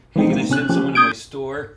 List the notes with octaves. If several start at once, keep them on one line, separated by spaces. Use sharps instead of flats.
E3 F3 G#3 C4 D#4
A#3
C3 C#4 F#6
F3 A3 C#4 G4
D#6 G6 G#6 D7